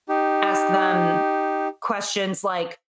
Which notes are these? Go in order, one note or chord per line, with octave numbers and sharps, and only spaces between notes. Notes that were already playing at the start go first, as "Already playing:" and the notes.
D#4 G4